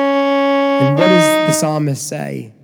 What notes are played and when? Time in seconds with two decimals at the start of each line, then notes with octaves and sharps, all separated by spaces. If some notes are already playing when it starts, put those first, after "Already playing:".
Already playing: C#4
0.98 D#4